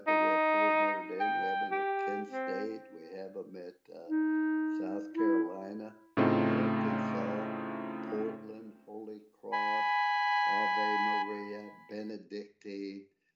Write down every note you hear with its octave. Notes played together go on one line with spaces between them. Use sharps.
D#4
G5
G4
C4
D#4
E4
A2 C#3 A3 C4 D#4 F4
G#5 B5